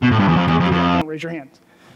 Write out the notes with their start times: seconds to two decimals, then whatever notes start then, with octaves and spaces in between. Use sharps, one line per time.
0.02 B2
0.11 A2
0.19 G2
0.28 E2
0.36 F2
0.48 E2
0.60 F2
0.72 F2